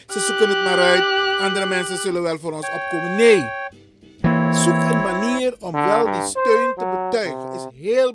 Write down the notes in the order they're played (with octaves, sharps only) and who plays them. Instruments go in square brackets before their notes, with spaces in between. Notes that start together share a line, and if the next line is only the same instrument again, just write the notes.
[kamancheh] G4 F#6
[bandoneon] C#5 G5
[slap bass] E3 A#3 [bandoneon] C4 E4 C#5
[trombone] D3
G2
C5
F#3
C3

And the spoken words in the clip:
Ze zoeken het maar uit. Andere mensen zullen wel voor ons opkomen. Nee. Zoek een manier om wel die steun te betuigen. Is heel